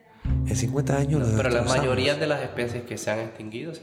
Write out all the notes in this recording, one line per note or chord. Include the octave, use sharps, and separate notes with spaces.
D2 C3